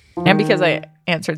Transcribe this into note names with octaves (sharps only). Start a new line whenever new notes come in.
F3
D#3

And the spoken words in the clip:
And because I answered